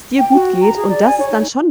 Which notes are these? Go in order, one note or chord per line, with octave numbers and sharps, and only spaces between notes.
G5
F#4
A#5
G#4
D5
G#5
C#5
D#4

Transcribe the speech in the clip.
es dir gut geht. Und das ist dann schon